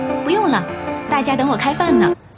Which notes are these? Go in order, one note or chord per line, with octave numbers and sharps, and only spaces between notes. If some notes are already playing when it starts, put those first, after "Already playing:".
Already playing: F2 D3 F3 C4
D4
F3
D3
F2
D4
A3
D3
D2
D2
A3 F4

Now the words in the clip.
不用了，大家等我开饭呢。